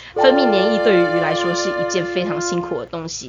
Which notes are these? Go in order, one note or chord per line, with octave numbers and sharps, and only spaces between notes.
F4 A4 D5 G5 A5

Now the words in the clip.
分泌黏液对于鱼来说是一件非常辛苦的东西。